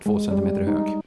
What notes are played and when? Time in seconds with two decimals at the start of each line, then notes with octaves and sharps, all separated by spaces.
0.06 G#3
0.31 G3
0.67 D#4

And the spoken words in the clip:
Två centimeter hög.